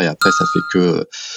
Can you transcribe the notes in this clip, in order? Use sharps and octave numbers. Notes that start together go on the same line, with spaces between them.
D#6 F6